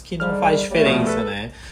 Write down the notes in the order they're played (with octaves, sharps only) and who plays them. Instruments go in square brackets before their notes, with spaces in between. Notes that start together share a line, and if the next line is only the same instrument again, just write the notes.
[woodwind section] G#2 D3 G3 [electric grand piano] F6
[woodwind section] C#3 G3 A3
[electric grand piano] B2 F3
A4 B4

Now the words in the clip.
que não faz diferença, né?